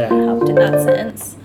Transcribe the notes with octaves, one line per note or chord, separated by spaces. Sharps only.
A#3 F4
D3 F4
C5
D5
C5